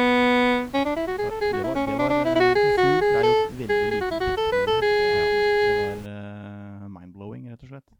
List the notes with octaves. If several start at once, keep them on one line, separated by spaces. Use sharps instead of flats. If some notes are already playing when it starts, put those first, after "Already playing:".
Already playing: B3
C#4
D4
E4
F#4
G#4
A4
G#4
F#4
E4
C#4
C#4
D4
D4
E4
E4
F#4
G#4
F#4
G#4
A4
G#4
G#4
F#4
E4
F#4
A4
B4
A4
G#4